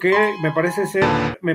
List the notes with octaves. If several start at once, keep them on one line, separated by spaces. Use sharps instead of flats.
G#5 B5 C6
D#2 A#2 D3 A4 B4 A5